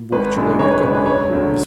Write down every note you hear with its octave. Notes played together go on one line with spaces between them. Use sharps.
G#1 B4
F#2 C#3 G#3 D4
G#1 C#5
B4
F#2 C#3 G#3 D4 C#5
B4
E1 C#5
D2 D3 F#3